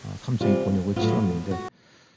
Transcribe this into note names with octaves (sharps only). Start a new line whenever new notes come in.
C3 E3 G3 F4
A2 F#3 B3 F4
F#4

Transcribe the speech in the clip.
어, 삼성이 곤욕을 치렀는데